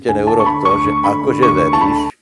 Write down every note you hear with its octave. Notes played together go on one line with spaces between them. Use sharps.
D2 G#5
D3 A5
C#6
D3 B5
D2 C#6
D2
D3 B5
D3
D2 C#6
D2
A5
D3 B5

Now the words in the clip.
tě, neurob to, že akože veríš